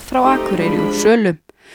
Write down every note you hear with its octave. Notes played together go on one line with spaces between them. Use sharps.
A3 C4 D#4 G4
F3 G3 G#3 D4 B5